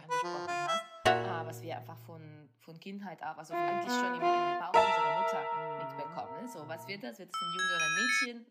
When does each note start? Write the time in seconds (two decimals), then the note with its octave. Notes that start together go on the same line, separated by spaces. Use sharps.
0.11 B4
0.23 F3
0.47 F4
0.68 E5
1.05 A#2 E4 F#4 E5 A#5
3.52 F4
3.87 B3
4.21 F4
4.74 A#4 E5 A5
7.34 E6
7.59 G#6
7.80 D#7
7.96 A6
8.09 C#7